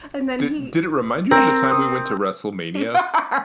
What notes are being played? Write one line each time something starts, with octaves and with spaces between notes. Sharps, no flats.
C4 A#4
D#6